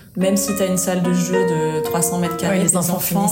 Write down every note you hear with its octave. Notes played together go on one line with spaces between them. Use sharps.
C#4
D#5
B3
A#4
F4
E4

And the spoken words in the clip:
même si tu as une salle de jeu de 300 mètres carrés, les, enfants,